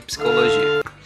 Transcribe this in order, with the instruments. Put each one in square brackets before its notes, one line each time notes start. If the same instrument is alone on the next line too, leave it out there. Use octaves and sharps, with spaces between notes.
[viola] D3 F5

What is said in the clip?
psicologia.